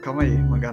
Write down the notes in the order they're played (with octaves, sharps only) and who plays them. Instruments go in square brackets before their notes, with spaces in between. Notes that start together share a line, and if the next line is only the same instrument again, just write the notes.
[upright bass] C#2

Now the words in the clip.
Calma aí. Mangá